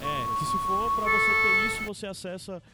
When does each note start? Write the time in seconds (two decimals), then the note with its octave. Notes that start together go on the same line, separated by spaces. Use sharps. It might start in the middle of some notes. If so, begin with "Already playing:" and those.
0.04 C#6
1.06 A4